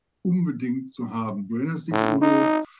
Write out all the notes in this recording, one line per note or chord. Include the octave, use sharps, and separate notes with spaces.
A2
D#4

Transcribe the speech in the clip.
unbedingt zu haben. Du erinnerst dich, Udo,